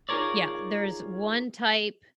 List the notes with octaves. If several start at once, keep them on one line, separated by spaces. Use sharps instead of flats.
D#4 F4 G#4 A#4 C#5 D5